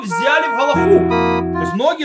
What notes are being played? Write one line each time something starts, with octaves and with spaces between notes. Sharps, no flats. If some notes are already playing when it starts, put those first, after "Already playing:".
A#4
F2 E4 F#4
A#3 B5 D#6
F4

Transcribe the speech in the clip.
взяли в Галаху. То есть многие